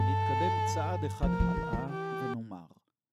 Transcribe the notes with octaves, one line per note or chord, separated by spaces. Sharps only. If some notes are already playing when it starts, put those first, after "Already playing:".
Already playing: G2 A4
F3 A#4
F3
E3
E3
G4